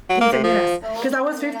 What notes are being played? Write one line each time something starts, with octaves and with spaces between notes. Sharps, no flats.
F#3
A#3
C3
F3